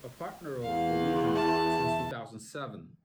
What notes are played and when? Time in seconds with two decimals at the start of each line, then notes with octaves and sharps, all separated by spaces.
0.62 E2 F5
1.35 E5 A5